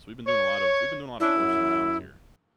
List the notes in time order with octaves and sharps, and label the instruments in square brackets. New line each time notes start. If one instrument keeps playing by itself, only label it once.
[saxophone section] C#5
[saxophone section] C#4 D4 [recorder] E4
[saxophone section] F#2